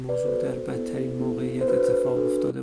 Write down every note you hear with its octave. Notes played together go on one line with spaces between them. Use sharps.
B4 D5
B3 F#4 A4 C5
B3 E4 A4
B3 E4 A4
C5
D4 F#4 A4 B4
D4 F#4 A4